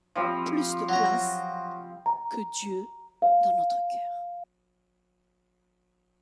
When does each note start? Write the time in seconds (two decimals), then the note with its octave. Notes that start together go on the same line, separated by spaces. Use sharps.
0.15 F3 G3 C4
0.89 F#3 A#5
2.06 A#5
3.22 F5